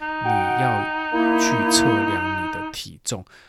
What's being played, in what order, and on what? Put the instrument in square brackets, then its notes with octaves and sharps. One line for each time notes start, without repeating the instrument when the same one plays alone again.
[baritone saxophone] D#4
[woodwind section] F#4 F#5 G5
A#3 E4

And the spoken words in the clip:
你要去测量你的体重。